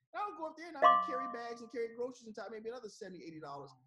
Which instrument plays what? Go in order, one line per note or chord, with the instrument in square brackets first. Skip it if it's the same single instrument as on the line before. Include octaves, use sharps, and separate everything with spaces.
[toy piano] D#5 F5 C6 D6